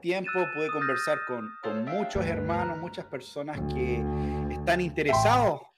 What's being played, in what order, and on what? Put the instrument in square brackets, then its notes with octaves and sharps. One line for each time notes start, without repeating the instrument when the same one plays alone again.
[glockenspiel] E6 F#6 A6 D#7 E7
D#6
D#6 F6 G6 A6 A#6
[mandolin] F4 A4 C5 [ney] C#5
[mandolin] D4 E5 G5 [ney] F5
[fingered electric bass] D2 G2 A3 [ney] B4
[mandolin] A#5 F6 F#6
[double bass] D2
[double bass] A1 A2 [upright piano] E5 G5 C6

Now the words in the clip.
tiempo, pude conversar con, con, muchos hermanos, muchas personas que están interesados